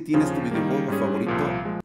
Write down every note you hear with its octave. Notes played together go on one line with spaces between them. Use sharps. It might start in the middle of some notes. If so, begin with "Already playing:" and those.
D#2 C#3 F3
D#3 G3 A#3
G#2 G3 C#4 G#4
C2 A#2 F3
F3 G#3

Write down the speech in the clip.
tienes tu videojuego favorito,